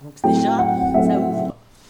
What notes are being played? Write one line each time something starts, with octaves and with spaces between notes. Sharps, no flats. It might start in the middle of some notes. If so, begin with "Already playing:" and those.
A2 F#3 A3 C4 G5
F#5
A2 F#3 A3 C4 E5